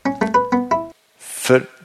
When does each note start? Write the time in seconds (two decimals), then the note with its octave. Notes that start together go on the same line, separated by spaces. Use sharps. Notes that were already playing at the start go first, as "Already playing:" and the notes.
0.06 C#4
0.21 A3
0.34 B4
0.52 B3
0.71 E4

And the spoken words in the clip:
För